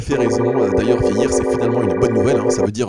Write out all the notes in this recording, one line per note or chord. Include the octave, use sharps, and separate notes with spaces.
C4 F#4 G#4 A#4 B4 D5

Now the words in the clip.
fait raison. Euh, d'ailleurs, vieillir, c'est finalement une bonne nouvelle. Hein. Ça veut dire